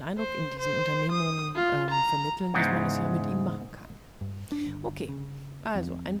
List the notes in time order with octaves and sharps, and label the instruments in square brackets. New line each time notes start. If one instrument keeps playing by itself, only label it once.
[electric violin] C5
C5
D#6
F4
A#5
[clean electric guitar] E2 G#2 C#3
[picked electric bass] G2
D4
G1
C#3
F2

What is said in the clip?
Eindruck in diesen Unternehmungen ähm, vermitteln, dass man es ja mit ihnen machen kann. Okay, also ein